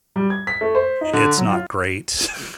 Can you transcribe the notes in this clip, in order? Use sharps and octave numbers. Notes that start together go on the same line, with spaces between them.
G3
G#6
B6
A3
C5
D#4
D3
F#3
F4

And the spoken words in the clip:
it's not great.